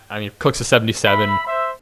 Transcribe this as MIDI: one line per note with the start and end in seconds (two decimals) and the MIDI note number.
1.07 1.42 76
1.07 1.42 83
1.47 1.71 72
1.47 1.71 76